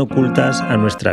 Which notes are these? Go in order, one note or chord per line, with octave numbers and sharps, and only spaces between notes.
F3 A#3 C#4
C#5 F5
C5 D#5